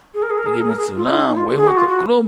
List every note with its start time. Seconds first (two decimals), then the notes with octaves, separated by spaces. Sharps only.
0.14 G#4
0.23 A#4
0.30 G#4
0.38 A#4
0.46 G#4
0.54 A#4
0.61 G#4
0.70 A#4
0.78 G#4
0.96 F4
1.10 F4
1.16 D#4
1.29 D#4
1.37 F4
1.57 G#4
1.68 F#4
1.77 F4
1.88 F#4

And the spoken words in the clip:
תגיד מצולם, רואים אותו, כלום,